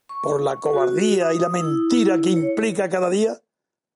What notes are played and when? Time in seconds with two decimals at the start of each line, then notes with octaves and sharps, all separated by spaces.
0.09 C#6
0.73 F#4
1.21 D#6
1.58 E4
2.36 C#5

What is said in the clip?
por la cobardía y la mentira que implica cada día,